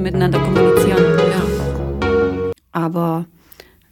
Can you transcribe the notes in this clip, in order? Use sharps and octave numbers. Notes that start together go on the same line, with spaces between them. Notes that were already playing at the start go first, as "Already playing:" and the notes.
Already playing: C#2
C#3
A#1 E4 G#4
G#2 F#4 A#4
A#1 G#4 B4
E3 A#4 C#5
F#3 G#4 B4
C#2
C#2
C#2
F#2 F#4 A#4
F#2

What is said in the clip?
miteinander kommunizieren. Ja. Aber